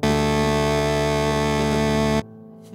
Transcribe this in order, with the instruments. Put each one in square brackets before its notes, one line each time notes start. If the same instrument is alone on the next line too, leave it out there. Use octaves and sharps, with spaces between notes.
[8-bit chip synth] D2 A3